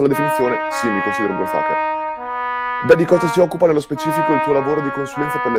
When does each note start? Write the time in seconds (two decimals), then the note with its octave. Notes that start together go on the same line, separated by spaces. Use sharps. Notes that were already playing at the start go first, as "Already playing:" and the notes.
0.12 D#4
0.42 D#4
0.71 C#4
1.30 D#4
2.19 B3
3.06 A#3
3.96 D#4
4.55 C#4
5.13 B3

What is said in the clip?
è la definizione, sì, mi considero un growth hacker. Beh, di cosa si occupa nello specifico il tuo lavoro di consulenza per le